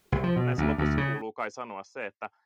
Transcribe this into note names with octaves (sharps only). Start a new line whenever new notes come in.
C2
F3
B2
D2
D2
C#3